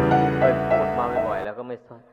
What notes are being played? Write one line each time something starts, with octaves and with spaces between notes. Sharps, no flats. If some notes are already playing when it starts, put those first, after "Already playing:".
Already playing: E2 C#3 G3 B3 E4
F#5
E5
E5
E5